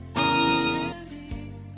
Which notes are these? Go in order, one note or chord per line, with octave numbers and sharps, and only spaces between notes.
E2 C#3 A#4 D#6